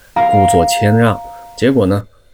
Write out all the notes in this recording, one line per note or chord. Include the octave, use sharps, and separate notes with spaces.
F5 A#5 A#6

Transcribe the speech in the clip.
故作谦让。结果呢，